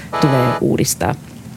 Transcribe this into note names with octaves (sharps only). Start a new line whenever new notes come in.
E4 G#4 A4 B4 D5 D#5